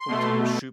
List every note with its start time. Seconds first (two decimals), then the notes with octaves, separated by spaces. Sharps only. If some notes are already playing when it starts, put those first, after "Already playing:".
Already playing: C6
0.08 B2 A3